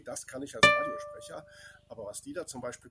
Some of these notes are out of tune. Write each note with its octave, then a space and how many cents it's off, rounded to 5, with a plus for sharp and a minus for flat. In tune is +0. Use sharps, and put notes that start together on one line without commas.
D5 +10